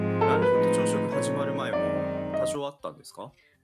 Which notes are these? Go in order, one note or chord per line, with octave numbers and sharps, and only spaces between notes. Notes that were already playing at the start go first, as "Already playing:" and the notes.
Already playing: G#2 F3 G#3 C4
A4
A#4
B4
A2 F3 G#3 C4 D#4
A#2 F3 A3 C4 D#4 C#5
F#2 D#3 G#3 C4 D#4 D5
D#5